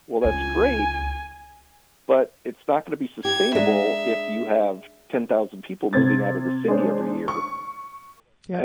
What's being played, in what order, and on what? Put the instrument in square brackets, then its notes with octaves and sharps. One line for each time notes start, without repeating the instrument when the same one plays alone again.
[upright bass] C#2 F4 [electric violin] G#5
[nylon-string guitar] G4 [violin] G#6
[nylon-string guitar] G#3 D4 D#4 [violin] E5
[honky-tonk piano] C3 C4 G#6 A6
G#3 D4 C5 C#5
C#6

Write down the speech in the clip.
Well, that's great, but it's not going to be sustainable if you have 10,000 people moving out of the city every year yep.